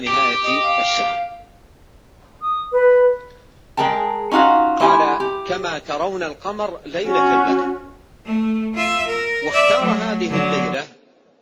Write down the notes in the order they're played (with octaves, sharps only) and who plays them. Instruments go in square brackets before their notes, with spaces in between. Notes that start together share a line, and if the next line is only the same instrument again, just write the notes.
[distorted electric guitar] G4 [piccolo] D6
[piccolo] D#5
F5
[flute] D#6
B4
[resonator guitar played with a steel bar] G#3 G#4 A#4 G5 A5
C#4 D#4 F4 F#4 F5
G#3 E4 G4 F#5 G#5
G4
[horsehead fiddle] C#4 F#4
[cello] A3
F4 E5
A#4
D5 E5
F#3 A3
D3 F#3